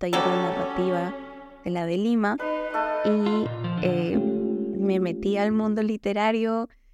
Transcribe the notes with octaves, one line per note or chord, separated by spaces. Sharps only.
F#3 G3 C#4 A4
D#4 B4
A3 A4 D#5
F4
A#2
F3
D3
G#3 A3 C#4 F4 G4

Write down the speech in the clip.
taller de narrativa de la de Lima y eh, me metí al mundo literario